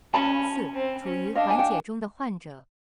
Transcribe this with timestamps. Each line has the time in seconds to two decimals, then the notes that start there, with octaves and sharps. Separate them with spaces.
0.14 C#4 A5 B5
0.74 C4
1.06 C#4
1.35 D4 D#5 F5
1.50 G#5
1.59 G5